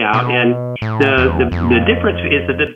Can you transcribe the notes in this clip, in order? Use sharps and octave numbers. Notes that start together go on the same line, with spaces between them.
B2
A2
E2
F2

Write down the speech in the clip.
out. And the, the, the difference is that the